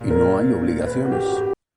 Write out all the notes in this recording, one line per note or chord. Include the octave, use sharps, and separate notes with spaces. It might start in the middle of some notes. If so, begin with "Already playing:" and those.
Already playing: A#2
A#4
B4
F#4
G4
F#4
G4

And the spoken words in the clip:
Y no hay obligaciones,